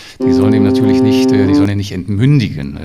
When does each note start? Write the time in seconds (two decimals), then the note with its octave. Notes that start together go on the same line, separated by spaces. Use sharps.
0.20 C3
0.82 C3
1.44 D3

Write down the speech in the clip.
die sollen ihm natürlich nicht, äh, die sollen ihn nicht entmündigen.